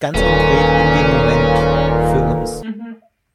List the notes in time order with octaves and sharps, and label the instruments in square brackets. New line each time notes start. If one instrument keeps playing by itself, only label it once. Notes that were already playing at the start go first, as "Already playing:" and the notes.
[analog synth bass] D#1 [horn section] A#2 [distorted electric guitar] C#4 [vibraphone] A4 B4